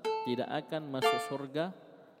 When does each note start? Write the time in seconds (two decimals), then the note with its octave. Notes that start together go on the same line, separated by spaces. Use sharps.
0.05 A4
1.02 A4 F5 D6